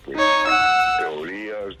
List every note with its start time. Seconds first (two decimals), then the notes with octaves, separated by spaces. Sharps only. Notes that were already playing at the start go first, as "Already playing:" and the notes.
0.15 D#4 C#5
0.47 F#5 E6